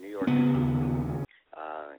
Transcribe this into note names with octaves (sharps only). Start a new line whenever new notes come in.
C#4
C#3 B3
D#2
C#3
C#3